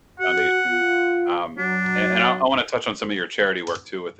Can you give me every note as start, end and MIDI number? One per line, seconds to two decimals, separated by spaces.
0.20 0.59 66
0.20 1.34 78
0.69 1.37 65
1.58 2.44 54
1.58 2.40 62